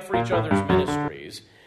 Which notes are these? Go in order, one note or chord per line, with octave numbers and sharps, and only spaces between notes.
A#2 A#3
A2 A3
G2 G3
F#2 F#3
D3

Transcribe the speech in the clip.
for each other's ministries.